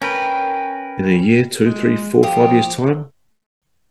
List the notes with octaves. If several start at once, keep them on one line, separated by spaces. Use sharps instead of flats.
C#4 A#4 B4 G5
G#3
F3 G4 F5 D#6